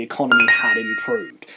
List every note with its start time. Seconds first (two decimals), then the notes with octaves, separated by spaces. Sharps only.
0.32 F6
0.40 D#7
0.48 A#6